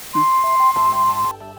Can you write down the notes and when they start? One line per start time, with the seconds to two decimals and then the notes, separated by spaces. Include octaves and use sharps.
0.14 C6